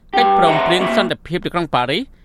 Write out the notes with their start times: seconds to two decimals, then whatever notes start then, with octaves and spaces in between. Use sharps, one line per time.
0.14 G2 G4
0.46 B4 D#5 E5 F#5 A5 A#5
0.80 A#3 F#4 E5